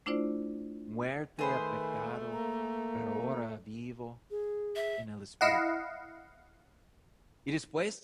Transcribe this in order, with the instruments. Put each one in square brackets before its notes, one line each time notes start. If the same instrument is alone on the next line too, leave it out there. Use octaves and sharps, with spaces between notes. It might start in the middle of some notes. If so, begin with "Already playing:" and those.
[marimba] A3 D4 E4 F4 C5 D5
[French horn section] D#3 [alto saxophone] A3 [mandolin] G#4 C5 B5 [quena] B4
[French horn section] A#3 [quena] A#5
[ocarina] G#4
[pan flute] E5
[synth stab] E4 D#5 F5 F#5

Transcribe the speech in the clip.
Muerte al pecado, pero ahora vivo en el Espíritu. Y después